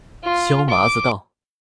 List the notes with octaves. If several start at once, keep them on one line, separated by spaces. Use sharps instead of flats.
F4
D6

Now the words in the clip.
萧麻子道